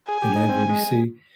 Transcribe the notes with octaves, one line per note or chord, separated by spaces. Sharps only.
G#4 G#5
G4
D#4
C4
G#3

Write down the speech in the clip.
élève au lycée